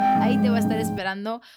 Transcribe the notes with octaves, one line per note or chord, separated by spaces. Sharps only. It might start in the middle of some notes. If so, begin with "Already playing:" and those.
Already playing: G#3 C4 G5
G#2
G#3
G#2